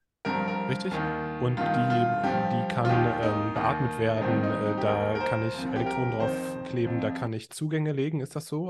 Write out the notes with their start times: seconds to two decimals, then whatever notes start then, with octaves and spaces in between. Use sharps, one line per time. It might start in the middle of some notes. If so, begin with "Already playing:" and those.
0.25 G2 F3 A#4
0.48 A#4
0.91 D#2 D#3
1.57 G2 D#3 F4
1.90 F4
2.23 G2 F3 G4
2.85 F4
2.89 D#2 D#3 G4
3.23 D#4
3.55 D#2 D#3
4.17 D#4
4.21 G2 D#3 C4
4.43 D#4
4.66 D#4
4.78 G4
4.87 D#2 D#3 A#4
5.15 A#4
5.20 C5
5.54 C2 C3 F3
5.76 G4
5.86 A#4
6.20 F2 D#3 C5
6.86 F2 F3